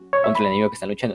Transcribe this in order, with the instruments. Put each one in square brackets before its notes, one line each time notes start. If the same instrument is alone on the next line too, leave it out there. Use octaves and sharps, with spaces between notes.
[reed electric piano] C#5
E5
B5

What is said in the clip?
contra el enemigo que están luchando.